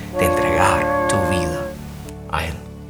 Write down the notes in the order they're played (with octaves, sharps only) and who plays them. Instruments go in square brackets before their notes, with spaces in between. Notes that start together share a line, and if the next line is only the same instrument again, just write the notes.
[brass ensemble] D4 F4 [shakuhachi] C#5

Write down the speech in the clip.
de entregar tu vida a Él.